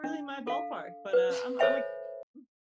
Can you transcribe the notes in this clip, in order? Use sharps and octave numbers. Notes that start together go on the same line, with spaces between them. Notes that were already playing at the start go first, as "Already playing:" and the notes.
D4
A4 F5
B4
A4 C5 C#5 E5 G#5 B5